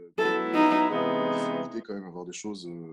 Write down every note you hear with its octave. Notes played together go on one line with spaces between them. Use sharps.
F#3 B3 E4 A4
D#4
C3 E3 G#3 B3 D#4